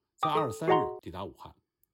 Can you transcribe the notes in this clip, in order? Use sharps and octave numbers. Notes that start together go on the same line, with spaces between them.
G5 D6 D#6
A4 D#6
F#4 G#4 D#5 F#5 A#5 C6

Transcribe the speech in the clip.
在二十三日抵达武汉。